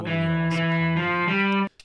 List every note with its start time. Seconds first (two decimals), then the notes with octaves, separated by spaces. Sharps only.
0.07 E3
0.52 E3
0.97 F3
1.28 G3